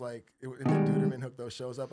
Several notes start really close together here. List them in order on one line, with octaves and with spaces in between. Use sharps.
B2 D#3 G#3 G3